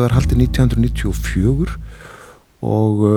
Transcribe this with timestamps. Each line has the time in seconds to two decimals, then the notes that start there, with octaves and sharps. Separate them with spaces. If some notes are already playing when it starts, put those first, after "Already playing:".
0.12 A1 D#2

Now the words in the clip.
var haldið 1994 og